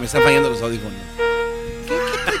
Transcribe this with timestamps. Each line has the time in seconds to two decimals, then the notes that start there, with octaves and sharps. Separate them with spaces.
0.16 A#4
1.19 A#4
1.89 B4